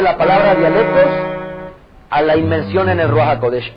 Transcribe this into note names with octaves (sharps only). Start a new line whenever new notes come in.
D#3 F#3
G2
A#2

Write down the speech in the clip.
la palabra dialectos a la inmersión en el Ruach Kodesh,